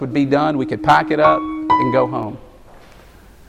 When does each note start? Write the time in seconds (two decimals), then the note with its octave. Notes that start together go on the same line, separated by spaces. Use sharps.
0.11 D#4
0.18 C#4
0.49 D#4
0.78 D#4
1.24 C#6
1.70 B5